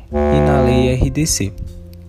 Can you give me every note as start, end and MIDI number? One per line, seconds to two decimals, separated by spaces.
0.10 0.91 38